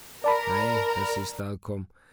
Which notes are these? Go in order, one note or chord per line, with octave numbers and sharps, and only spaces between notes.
A#4 D5 A5 B5